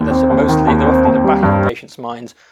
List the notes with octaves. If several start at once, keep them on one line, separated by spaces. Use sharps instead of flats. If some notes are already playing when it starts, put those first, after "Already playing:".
Already playing: D#2 D#3
C4
D#2
D#3
D#2
C4
D#2
G3
G2